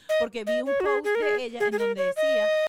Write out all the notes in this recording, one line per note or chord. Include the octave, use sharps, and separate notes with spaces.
D#5
D#5
C#5
F#4
G#4
G#4
A#4
G#4
G#4
G#4
A#4
C#5
D#5